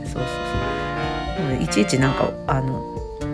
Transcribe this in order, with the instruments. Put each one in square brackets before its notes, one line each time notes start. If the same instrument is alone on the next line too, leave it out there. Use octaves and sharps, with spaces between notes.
[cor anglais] F4 [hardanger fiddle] B4 D#5
[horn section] G#3
[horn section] D#3 E3 [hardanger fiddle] A#4 F#5
[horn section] C3 G3
[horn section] F3 [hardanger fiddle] F5
[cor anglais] F#3 [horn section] D4 G4 E5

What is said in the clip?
そうそうそう。いちいちなんかあの